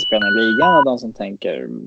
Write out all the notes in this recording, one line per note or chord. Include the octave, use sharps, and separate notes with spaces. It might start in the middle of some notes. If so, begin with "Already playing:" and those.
Already playing: F#7
F#6
B5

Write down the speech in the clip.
spelaren i ligan och de som tänker